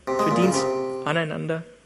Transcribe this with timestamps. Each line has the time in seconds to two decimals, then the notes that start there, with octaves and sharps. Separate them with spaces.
0.08 C3
0.19 G#3
0.31 A#2
0.42 C#3
0.54 C3